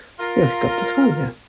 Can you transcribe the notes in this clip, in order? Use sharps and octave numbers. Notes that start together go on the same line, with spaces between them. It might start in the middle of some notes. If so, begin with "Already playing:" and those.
F4 A#4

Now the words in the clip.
Ja, ich glaube, das waren wir.